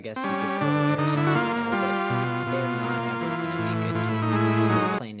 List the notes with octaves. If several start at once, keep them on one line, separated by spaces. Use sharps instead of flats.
C4
G3 C#4
D3 D4
D3 D#4
E4
F#4
A#3 F4
G3 F4
B2
B2
A#3
E3
A2
A2 F4
E4
D#4
G#3 E4
F#3 D#4